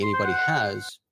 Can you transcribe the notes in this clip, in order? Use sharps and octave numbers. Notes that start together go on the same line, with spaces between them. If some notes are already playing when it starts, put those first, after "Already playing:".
C6
C5
F#5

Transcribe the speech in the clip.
anybody has